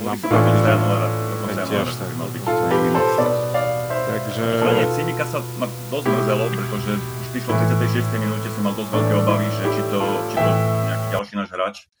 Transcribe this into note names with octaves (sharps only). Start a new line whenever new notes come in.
E4
A2 E3 D4 F4
D4 F4
B2
F4 A4
G4 B4
A4 C5
B2 B4 D5
D5 F5
C5 E5
B2 A4
B4
F4 A4
B2 E4 G4
A2 E3 E4
A2 E3 D4
E4
E4 G4
F4 A4
A2 E3 E5 G5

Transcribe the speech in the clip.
mám sa do konca januára, do konca januára by mal byť hej, mimo. Takže... Zranenie Cimika sa ma dosť mrzelo, pretože už prišlo 36. minúte, som mal dosť veľké obavy, že či to, či to nejaký ďalší náš hráč